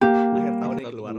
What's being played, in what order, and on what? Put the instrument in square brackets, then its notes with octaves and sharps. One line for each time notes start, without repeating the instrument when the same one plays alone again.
[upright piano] A#3 [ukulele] G4
[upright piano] G3